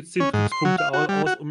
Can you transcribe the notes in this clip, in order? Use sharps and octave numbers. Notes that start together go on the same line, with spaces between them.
C#4
G#2
C6
F#3
F5
F#4
G3
F#4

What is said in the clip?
jetzt 10 Glückspunkte au- aus, um